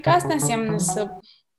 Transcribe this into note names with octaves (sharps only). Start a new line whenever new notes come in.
C#3
C#3
D3
E3
F#3
F#3
G3